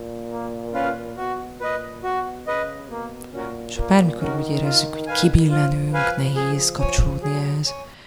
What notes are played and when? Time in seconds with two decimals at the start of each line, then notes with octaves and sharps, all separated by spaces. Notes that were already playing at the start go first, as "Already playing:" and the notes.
Already playing: A#2
0.31 A#3
0.74 C#4 F4 B4 F5
1.17 B2 F#4
1.60 A#2 B4 D#5
2.04 B2 F#4
2.47 C#3 B4 D#5
2.90 B2 A#3
3.33 A#2 C#4 F#4 A#4
3.76 A#2 A#3
4.20 D#3 C#4 F#4 A#4
4.63 F4
5.07 B4 F5 G#5
5.50 F3 F4
5.93 B4 F5 G#5
6.36 G#4
6.80 C#5 G#5
7.23 F#3 G#4
7.66 C#5 G#5